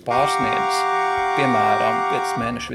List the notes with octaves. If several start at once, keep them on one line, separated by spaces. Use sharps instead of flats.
G4 F5 F#5 A#5 C#6 D6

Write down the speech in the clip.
pārsniedz piemēram 5 mēnešu